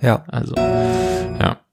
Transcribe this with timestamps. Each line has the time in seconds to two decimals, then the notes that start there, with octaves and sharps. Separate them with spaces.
0.56 A#1 F2 A#2 E3 F#3 A#3 E5 D#7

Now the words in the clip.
Ja. Also, ja.